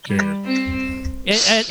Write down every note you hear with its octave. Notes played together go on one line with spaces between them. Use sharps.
G3
C4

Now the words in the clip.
chair? It-